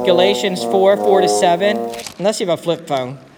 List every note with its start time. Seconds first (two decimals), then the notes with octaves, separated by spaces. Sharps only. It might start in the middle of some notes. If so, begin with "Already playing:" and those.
Already playing: B2
0.56 A#2
0.91 G#2
1.61 A#2